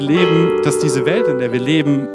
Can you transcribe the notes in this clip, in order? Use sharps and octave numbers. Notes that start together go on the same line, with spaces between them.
F#4 A4 A#4